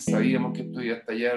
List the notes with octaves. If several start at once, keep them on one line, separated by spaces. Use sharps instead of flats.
E3 G#3 B3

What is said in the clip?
sabíamos que esto iba a estallar